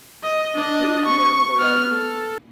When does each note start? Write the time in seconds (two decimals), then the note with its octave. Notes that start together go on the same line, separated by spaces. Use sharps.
0.23 D#5
0.55 D4 D#5
1.05 C#6
1.56 B3 F6
1.92 A4